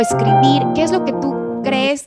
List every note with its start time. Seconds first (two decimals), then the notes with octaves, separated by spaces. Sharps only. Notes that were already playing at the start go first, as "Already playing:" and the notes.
Already playing: F5
0.11 C3
0.27 D#4 G5
0.45 F3
0.61 A#2
0.78 D#4
0.96 A#3
1.13 F3
1.31 A#3
1.47 A#2
1.64 G#3